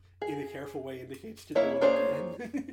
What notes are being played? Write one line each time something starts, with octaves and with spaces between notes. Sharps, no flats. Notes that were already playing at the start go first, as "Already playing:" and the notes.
G#4
A#3 E4 C#5 D#5
A#3 D4 G#4 C5 C#5